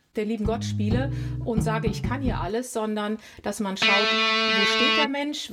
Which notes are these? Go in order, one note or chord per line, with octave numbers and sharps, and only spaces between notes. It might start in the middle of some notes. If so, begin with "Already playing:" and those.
G#2
B1 D3
D#3 E4
D3
A2
F1 A#2
A3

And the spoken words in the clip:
den lieben Gott spiele und sage, ich kann hier alles, sondern dass man schaut, wo steht der Mensch?